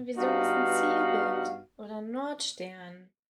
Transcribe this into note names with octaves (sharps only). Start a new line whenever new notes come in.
G2 B3 D#4 F#4 F5